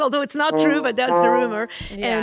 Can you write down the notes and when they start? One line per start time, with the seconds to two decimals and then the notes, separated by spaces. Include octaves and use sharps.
0.51 D#3
1.08 F3